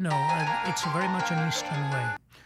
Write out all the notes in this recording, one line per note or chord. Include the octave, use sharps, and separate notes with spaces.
G4 A#5
D4 G#5
G#5
A#3 A#5
A#3 D6
G4 C6
D4 A#5
A#3 G5
A#3
D4 D5
G#4
D4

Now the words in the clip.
know, uh, it's very much an Eastern way.